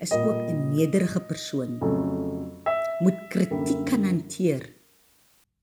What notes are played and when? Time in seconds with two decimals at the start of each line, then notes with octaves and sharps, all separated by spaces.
0.11 A#2 G3 A#3 D#5
1.81 F2 C#3 F#3 A3
2.66 E5
3.51 F#2 D3 G3 A#3